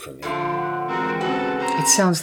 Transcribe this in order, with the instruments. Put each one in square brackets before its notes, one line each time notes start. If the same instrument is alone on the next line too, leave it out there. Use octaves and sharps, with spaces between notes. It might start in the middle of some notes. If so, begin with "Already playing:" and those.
[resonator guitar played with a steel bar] A2 D3 F3
[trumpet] F#5
[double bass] E3 G#3 [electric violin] C4 F#4 [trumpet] A#4
[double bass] C#3 C4 [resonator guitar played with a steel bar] F#4 [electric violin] A4 [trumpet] B4
[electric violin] C5 A#5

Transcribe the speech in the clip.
for me. It sounds